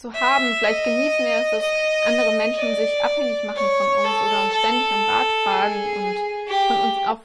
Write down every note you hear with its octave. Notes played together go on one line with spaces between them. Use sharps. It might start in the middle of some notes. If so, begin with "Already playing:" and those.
E5
D#5
D#5
D5
C#5
A4
A4
G#4
G4